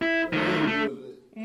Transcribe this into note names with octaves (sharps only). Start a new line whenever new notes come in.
E4
D#3 A3
A3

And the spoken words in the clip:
Un